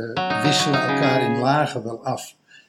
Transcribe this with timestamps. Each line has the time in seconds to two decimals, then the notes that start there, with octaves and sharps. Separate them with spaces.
0.17 F#3
0.30 D#4
0.45 F#3
0.60 F#3
0.73 D#4
0.88 C#3
1.02 G#4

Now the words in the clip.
wisselen elkaar in lagen wel af.